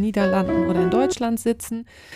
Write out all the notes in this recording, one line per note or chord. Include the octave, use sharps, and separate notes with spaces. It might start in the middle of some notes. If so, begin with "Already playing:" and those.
C#5
E4
F#4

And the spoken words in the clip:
Niederlanden oder in Deutschland sitzen.